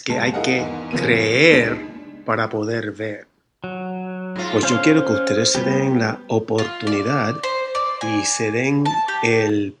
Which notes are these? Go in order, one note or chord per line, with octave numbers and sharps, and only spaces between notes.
F#1 G#3 A5
E4 G#4 A#4 D#5 F5 F#5
E2 G#2
F#1 C#3 F3 A#3 B3 D#7
B6
C#2 G#3 D4 D#4 E7
F#3
G#2 F4
C#4 C5 F5 C6
G3 B3 G4
F4
D5
C5
D5
G#5
A5
G4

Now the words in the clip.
que hay que creer para poder ver. Pues yo quiero que ustedes se den la oportunidad y se den el